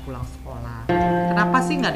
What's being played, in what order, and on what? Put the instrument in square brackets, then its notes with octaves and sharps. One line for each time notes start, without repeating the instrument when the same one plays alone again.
[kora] F3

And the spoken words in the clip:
pulang sekolah. Kenapa sih nggak